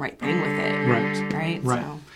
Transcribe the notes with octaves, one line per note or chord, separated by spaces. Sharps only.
D3 G3